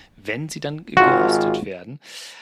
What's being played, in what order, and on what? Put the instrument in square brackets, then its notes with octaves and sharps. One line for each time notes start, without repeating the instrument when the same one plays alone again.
[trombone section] G#1 F4 [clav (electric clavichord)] F#4